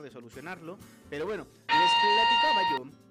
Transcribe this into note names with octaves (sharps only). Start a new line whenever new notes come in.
A#5 F6